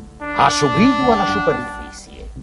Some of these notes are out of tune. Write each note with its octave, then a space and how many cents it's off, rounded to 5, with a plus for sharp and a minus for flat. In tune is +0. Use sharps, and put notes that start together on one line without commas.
D4 -10